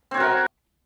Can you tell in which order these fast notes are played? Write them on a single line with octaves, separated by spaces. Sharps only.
C4 C#5 F#4 A#4